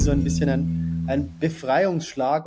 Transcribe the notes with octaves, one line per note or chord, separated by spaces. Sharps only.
E2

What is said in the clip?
so ein bisschen ein, ein Befreiungsschlag